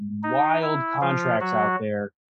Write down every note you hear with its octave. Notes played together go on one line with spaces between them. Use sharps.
D#4
E4
F3 F4
F#3 F#4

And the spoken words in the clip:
wild contracts out there